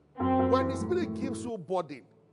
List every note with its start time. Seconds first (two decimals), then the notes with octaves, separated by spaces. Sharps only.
0.19 F#2 C4
0.39 F#2
0.61 E3
0.81 A2
1.01 A2
1.22 A2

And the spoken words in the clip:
When the Spirit gives you burden,